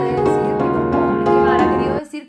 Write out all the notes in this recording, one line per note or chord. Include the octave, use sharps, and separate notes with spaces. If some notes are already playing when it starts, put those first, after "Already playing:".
Already playing: C#3 F#4
D#2
G#4
D#2 D#4 F#4
G#3
C#3 C#4 F4
D#2
D#2 C#4 F4
G#3
D#2 F4 G#4
F1
F4
G#3 D#4 F#4
D#3